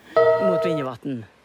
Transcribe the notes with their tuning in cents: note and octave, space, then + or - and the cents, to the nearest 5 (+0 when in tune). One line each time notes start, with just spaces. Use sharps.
A#4 +0 E5 -40